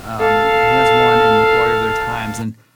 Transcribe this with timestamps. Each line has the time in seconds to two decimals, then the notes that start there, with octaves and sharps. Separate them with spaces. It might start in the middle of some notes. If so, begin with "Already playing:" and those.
0.20 A4 F5